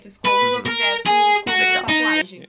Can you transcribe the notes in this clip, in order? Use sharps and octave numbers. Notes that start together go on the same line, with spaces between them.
B4
A#4
G#4
F#4
D#4